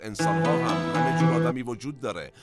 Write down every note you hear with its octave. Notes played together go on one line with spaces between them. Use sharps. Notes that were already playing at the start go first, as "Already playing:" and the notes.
E3
B3
E4
E3
E3